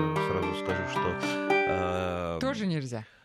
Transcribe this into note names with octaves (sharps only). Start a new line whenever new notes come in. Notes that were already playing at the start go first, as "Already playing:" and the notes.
Already playing: D#3
G3
D4
C3
G3
D4
G4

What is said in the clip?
сразу скажу, что... Тоже нельзя.